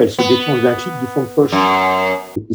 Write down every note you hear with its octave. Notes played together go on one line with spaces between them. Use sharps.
B3
F#2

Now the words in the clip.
elle se déclenche d'un clic du fond de poche. Et